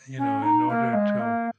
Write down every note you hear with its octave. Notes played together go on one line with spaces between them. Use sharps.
C#4
D#4
A#3
G#3
A#3